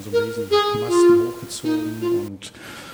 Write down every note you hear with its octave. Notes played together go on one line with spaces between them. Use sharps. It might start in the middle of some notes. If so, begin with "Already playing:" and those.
A#4
G#4
F4
D#4
F4